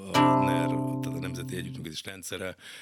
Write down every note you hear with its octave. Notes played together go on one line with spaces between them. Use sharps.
C3 D4 E4